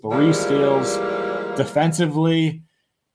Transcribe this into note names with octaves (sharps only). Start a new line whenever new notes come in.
E3 F3 G3 G#3 A#3